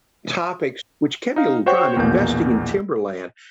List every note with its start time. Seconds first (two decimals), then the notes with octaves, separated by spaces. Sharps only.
1.36 D#4 F5
1.66 F#4 C5 C#5 F#5 G5 C#6
1.96 A#1 E2 B2 A#3 G6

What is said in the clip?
topics which can be a little dry. I mean, investing in timberland.